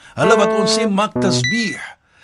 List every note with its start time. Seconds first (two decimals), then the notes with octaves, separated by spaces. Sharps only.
0.24 A3
1.16 B2
1.44 B6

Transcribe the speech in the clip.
Hulle wat ons sê maak tasbih.